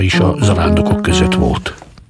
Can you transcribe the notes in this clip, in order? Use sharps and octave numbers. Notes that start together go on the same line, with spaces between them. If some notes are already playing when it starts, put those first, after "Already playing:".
F3
D3
G#3
G#3
G#3
F#3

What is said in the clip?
is a zarándokok között volt.